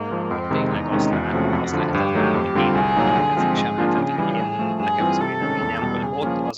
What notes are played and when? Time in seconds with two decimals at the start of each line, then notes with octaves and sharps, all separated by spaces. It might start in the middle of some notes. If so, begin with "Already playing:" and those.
Already playing: G#2 A#3
0.11 F3 G#3
0.31 F2 C4
0.51 C3 D#3 G#3
0.72 E2 D#4
0.92 C3 D#3 G#3 C#4
1.12 E2 F#4
1.33 C3 F3 A3 C#4
1.53 F2
1.73 D3 F3
1.94 G2 G4
2.14 D#3 F#3 A3
2.34 F2
2.55 D3 G3 C4 F4
2.75 C2 G#4
2.96 A#2 F#3 A#3 D#4
3.17 D3
3.37 F3 G#3 C4
3.57 G#2 G#4
3.78 F3 A#3 D4 F4
3.97 C#3
4.18 E3 G3
4.39 A2
4.59 F3 A3
4.80 G2 G#4
4.99 E3 G3 C4 F4
5.20 C3 A4
5.41 D#3 G#3 C#4
5.61 E2
5.82 B2 G3
6.02 C#3 G#4
6.23 F3 A#3 C#4